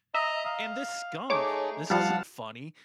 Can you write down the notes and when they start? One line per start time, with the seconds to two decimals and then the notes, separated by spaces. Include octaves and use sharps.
0.14 D#5 E5 A#5
0.45 F5
1.30 A3 D#4 G#4 C#5 D6
1.90 F3 G3 F5 F#5 A5